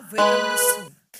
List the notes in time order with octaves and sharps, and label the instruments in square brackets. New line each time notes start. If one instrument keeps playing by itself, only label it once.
[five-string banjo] G#3 [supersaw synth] B4 F#6